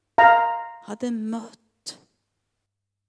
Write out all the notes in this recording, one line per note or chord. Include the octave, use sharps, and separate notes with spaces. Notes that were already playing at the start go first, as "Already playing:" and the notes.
F5 A#5